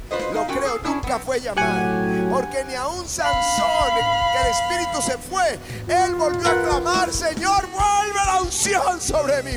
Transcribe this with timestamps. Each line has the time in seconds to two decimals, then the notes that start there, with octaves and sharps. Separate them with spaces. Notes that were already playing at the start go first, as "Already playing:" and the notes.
0.11 F4 B4 C5 D#5
0.34 D#4 F5
0.48 C#4 F4 F#4 A#4 G5
0.65 G#4 A4
0.84 C#4 D4 E4 G#4
1.04 B3 C4
1.57 A2 F#3 G4 F#5 G#5
3.21 F5 B5
5.87 F4
6.45 A#4 B4 F#5
6.94 E4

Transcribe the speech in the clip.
Lo creo, nunca fue llamado. Porque ni aun Sansón, que el espíritu se fue, él volvió a clamar, Señor, vuelve la unción sobre mi